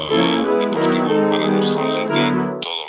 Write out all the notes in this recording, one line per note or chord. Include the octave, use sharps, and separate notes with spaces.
F3 A#3 C#4 E4 A4
G#3 B3 E4 B4
D#3 F#3 B3 E4 A#4
G#3 C4 D#4 A4
D#3 G3 B3 G#4
A3 C4 D#4
D3 F#3 B3 E4 A#4